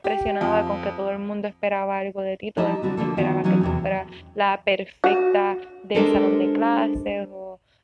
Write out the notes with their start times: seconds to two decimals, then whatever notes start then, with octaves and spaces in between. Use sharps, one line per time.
0.04 G4
0.41 F2
2.57 F3 D#4 E4 G4 D#5 A5
2.82 D3 G3 C4 F#4
2.97 D3 F3 A#3 A4
3.17 D#3 F3 B3 F4 F#4
3.44 E3 F#3 G#3 C#4 D#4
3.61 E2 C3 C4
5.04 F#4
5.95 G#3 D4 G4 A4 A#4 C5